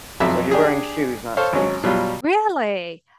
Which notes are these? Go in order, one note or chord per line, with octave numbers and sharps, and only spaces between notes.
B1 F2 F#3 E5 B5 E6
D4 G4 G#4
A4 C5 C#5 F5
G#1 F#3 C#4
B2 F#3 G3 F4